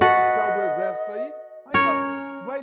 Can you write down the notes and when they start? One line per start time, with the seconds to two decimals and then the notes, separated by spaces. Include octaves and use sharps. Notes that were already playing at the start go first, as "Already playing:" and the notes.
0.01 F#4 A4 B4 D#5
1.74 C#4 A#4 C#5